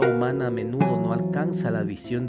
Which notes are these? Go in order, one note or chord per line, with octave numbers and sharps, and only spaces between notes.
F#4 A#4 B4 F5
E3 F#3 G#5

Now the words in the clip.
humana a menudo no alcanza la visión